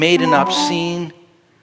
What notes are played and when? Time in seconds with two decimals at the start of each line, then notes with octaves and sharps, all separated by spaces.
0.16 C4
0.26 B4
0.36 F#3
0.46 F#4
0.55 D4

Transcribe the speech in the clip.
made an obscene